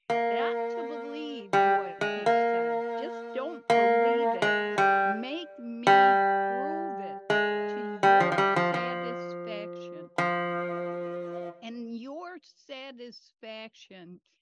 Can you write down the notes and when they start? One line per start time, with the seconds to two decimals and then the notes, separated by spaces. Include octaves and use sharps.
0.10 A#3
1.53 G3
2.01 G#3
2.26 A#3
3.70 A#3
4.42 G#3
4.78 G3
5.87 G3
7.30 G#3
8.03 G3
8.20 F3
8.32 F3
8.38 G3
8.56 F3
8.74 F3
10.18 F3